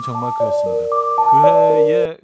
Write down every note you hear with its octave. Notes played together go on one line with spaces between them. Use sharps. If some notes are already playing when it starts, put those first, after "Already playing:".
Already playing: D6
A5
D5
A#4
D6
A5
D5
A#4